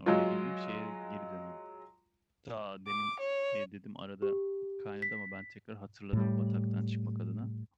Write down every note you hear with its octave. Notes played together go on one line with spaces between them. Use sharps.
F#3 G#3 F4
D6
C#5
G4
B6
A2 G3